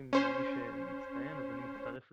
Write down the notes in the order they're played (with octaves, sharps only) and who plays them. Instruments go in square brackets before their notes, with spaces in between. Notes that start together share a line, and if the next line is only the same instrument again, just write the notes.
[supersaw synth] C#4 C5